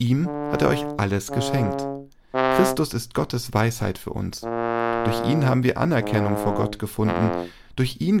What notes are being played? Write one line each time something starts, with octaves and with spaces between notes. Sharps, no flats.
D3
C#3
C3
A#2
G#2
F2